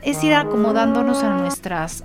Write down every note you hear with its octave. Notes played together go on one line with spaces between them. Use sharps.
D#3
G#3
C#4